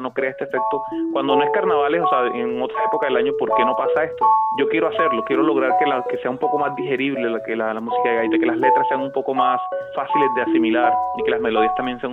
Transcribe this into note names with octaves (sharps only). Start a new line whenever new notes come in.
C#5
E5 A5 C#6
E4
A4 C#5 F#5 A5
A4
F#5 C#6
A4
E5 A5 C#6
A4
C#5 E5 A5 C#6
B4
A5 C#6
A4
E5 C#6
E4
C#5 F#5 B5
B4
F#5 B5
F#4
C#5 E5
F#4
B4 F#5 B5
E4
B4 A5
C#5
F#5 C#6
C#5
A5 C#6
E4
C#5 F#5 B5
A4
F#5 C#6